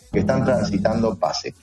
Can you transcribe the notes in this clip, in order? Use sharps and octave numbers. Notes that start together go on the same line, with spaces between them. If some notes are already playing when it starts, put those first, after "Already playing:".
A#1 G2 E3 G#3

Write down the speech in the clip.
que están transitando pase.